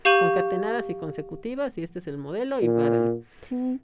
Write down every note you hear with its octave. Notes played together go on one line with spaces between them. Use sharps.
G4 F5 C#6 G6 D#7 F#7
A#2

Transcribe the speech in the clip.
concatenadas y consecutivas y este es el modelo y párale. Sí.